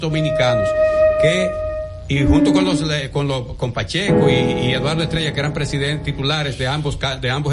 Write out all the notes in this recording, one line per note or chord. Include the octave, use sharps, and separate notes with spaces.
D#5
C#4 D4
B1 G#2 E3 F#3 G#3